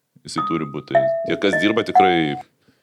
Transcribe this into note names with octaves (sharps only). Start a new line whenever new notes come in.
D#6
E5
D#5
F#5